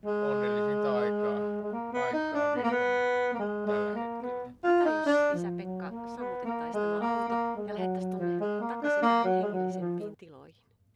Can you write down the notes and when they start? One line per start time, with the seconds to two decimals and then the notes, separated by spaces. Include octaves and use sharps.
0.05 G#3
1.63 G#3
1.72 A#3
1.93 B3
2.13 D#4
2.34 D4
2.56 B3
2.63 A#3
2.70 B3
3.34 A#3
3.39 G#3
3.66 G#3
3.94 A#3
4.22 B3
4.64 F4
4.85 D#4
5.06 D4
5.34 F3
5.62 F#3
5.90 A#3
6.17 B3
6.44 A#3
6.73 G#3
7.01 A#3
7.28 A#3
7.56 G#3
7.68 G#3
7.77 F#3
7.99 F#3
8.19 F3
8.40 G#3
8.60 A#3
8.82 D4
9.02 A#3
9.24 F#3
9.42 G#3
9.52 F#3
9.72 F#3
9.79 F3
9.99 G#3